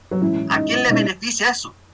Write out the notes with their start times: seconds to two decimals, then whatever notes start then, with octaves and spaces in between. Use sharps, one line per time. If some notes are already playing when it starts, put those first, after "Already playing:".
0.11 F#3
0.22 A2 E3 G#3 C#4 E4
0.56 D#4
0.90 B2 G#3 C#4 D#4 E4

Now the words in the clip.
¿A quién le beneficia eso?